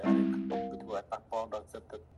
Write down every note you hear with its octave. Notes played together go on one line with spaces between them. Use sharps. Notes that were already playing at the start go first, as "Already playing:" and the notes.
G3 G#3 C4 E4
A#4 F5